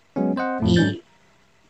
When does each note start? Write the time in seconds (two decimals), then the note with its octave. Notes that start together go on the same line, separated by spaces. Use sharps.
0.16 F#3 G#3 B3 C#4
0.36 C4 C5 D#5 F#5
0.60 F2 A2 A3
0.76 G#2 F#3 C#4 D4 G6 A6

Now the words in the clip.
Y